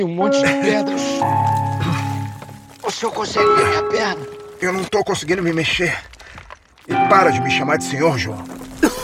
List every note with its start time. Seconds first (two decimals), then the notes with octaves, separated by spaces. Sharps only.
0.21 C#4
0.94 B3 E4 C#5
1.21 G#2 C#3 G#5 A5
3.37 G#4 C#6 E6
6.91 C3 F3 G5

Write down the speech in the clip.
e um monte de pedras. O senhor consegue ver minha perna? Eu não tô conseguindo me mexer. E para de me chamar de senhor, João.